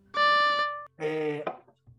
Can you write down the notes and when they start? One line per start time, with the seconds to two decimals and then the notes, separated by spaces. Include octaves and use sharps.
0.16 D5